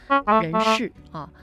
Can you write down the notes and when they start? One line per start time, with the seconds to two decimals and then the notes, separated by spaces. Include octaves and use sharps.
0.10 C#4
0.27 G#3
0.32 A3
0.54 A3
0.64 A3